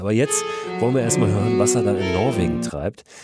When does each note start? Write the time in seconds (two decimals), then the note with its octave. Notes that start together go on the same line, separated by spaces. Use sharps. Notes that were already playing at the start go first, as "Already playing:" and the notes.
0.24 G#4 A4
0.64 F#3 F#4
1.03 D3 F3 F#3
1.36 F#3 B3 F#4
1.96 E4 A4 A#4
2.28 A#2 F3 G3